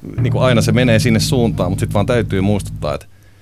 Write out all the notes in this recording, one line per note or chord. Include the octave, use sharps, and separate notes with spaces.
A1 G2 A#2 D#3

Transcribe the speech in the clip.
niin kuin aina se menee sinne suuntaan, mutta sitten vaan täytyy muistuttaa, että,